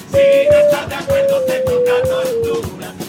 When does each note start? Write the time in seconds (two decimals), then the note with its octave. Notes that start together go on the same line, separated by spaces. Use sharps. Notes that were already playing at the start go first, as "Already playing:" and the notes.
0.14 C#5
0.45 D5
1.07 C#5
1.38 C5
1.70 B4
2.01 C5
2.31 A#4